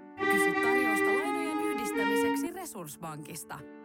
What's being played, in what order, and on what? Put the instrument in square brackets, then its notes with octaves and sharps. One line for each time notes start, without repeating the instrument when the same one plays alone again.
[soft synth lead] D#4 [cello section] G4
[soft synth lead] D#4 [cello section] G4
[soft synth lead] C#4 [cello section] G#4
[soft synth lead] D#4
C#4
D#4
[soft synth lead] C#4 [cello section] A#4